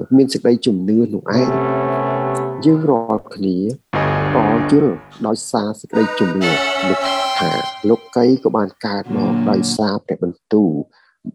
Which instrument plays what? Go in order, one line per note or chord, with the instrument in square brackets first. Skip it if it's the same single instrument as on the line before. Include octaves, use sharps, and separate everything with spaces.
[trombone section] C3 [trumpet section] A3 B3 C#4
[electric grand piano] G1 D2 G2 D3 D#5 G#5
[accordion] D#4 B4 A#5
[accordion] C#4 E5 E6 [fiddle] A4 F#5
[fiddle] G5 C6
[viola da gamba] A#2 D3 F#3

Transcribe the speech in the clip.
មានសេចក្តីជំនឿនោះឯងយើងរាល់គ្នាក៏ជឿដោយសារសេចក្តីជំនឿនោះថាលោកីក៏បានកើតមកដោយសារព្រះបន្ទូល